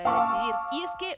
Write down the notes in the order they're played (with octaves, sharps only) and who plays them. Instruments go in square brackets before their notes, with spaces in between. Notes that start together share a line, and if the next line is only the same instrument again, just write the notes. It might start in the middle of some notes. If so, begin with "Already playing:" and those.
[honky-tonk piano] F5 A5 C#6 D6 E6